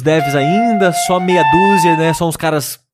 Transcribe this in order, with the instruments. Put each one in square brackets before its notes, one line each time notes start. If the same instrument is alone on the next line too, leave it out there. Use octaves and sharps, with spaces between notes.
[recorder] F5
F5
F#5
F#5
A5
A#5